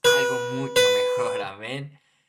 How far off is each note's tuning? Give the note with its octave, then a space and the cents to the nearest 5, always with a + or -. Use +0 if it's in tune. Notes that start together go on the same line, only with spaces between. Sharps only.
B4 -20
B4 +15